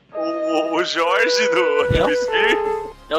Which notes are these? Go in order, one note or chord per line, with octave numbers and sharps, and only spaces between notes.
D#5
B4
G#4 A4